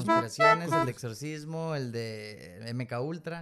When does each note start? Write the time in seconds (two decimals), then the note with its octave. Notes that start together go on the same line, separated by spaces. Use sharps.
0.08 E4
0.40 A4 E5
0.71 E4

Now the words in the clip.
El de conspiraciones, el de exorcismo, el de MK Ultra.